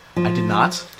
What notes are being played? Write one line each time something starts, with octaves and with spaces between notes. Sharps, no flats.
F3